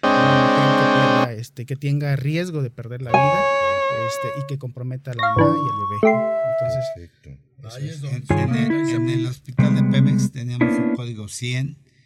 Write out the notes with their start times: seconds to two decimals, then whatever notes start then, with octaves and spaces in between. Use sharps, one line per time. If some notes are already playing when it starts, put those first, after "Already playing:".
0.03 G#3 C4 D4 C#5 D#5 G5
3.14 C#5 G#5
5.19 F5 C#6 A#6
5.36 G#1 E3 D4
6.03 A3 G4 E5 C6
8.30 G2 D#3 F4 G#4 C#5 G#5
8.51 A3 A#3
8.70 E4
9.59 C3 G3 G#3 B3
10.61 A#3 B3 C#4 D4 E4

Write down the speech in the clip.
en la mujer que pierda, este, que tenga riesgo de perder la vida, Ah, ok. este, y que comprometa a la mamá y al bebé, ¿no? Entonces, Perfecto. Ahí es En, donde en el, en el hospital de Pemex teníamos un código 100